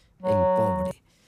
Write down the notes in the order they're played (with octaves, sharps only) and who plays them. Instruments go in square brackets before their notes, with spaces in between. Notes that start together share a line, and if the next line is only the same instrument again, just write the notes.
[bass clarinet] F#3